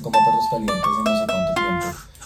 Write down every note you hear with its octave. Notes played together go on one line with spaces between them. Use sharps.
A5
D5
C#6
E5
E5
F4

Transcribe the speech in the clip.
coma perros calientes en no sé cuánto tiempo.